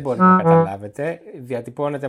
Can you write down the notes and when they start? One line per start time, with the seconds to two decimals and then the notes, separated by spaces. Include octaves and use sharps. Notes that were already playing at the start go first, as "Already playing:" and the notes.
0.18 F#3
0.43 E3